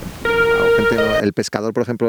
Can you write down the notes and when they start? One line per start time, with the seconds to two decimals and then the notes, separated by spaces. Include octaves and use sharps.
0.25 A#4
0.98 D#5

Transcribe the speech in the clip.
A gente, no, el pescador, por ejemplo.